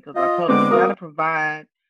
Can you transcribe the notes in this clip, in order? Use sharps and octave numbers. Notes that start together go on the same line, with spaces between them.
F4 D#5
D3 G#3 B3 C4 D6
F4 F#4 A#4 D#6